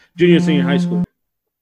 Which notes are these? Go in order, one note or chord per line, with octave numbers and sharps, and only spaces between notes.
F3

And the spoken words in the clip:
junior senior high school.